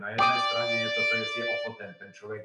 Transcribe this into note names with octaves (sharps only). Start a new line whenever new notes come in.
D5 G5 D6 D#6